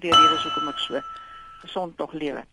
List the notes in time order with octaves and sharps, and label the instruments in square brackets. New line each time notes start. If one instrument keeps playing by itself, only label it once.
[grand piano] E6 F#7